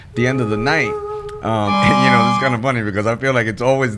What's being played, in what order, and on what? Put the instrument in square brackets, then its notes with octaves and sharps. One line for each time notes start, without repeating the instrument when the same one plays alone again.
[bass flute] G#4
[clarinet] G3 [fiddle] G#5 C6 [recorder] D6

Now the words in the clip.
the end of the night, um, and you know, this is kind of funny because I feel like it's always